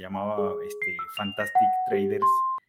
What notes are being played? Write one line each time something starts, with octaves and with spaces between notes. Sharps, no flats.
G#5
G#4
C7
E6
F7
A#6
F#5
G4
C6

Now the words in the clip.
llamaba este, Fantastic Traders